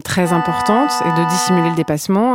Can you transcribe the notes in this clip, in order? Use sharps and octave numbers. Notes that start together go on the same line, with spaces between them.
B3 A5 B5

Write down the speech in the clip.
très importantes et de dissimuler le dépassement